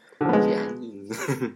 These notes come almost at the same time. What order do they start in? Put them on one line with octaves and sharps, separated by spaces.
D3 F3 B3 G#3